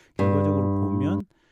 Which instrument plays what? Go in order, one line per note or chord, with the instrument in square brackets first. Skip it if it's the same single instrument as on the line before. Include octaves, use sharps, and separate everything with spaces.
[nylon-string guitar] G2